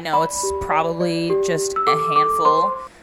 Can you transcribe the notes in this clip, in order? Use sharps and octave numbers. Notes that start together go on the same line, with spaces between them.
D5 B5
G4
D5
D5
G4
G4
E6
A4 D6
A4 D6
C5 C6